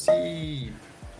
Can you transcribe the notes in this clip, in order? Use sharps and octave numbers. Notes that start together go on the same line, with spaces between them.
D#5